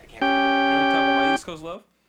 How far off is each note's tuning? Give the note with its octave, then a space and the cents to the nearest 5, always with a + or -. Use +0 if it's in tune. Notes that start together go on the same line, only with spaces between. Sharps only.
C#4 +0 G4 +0 G5 +0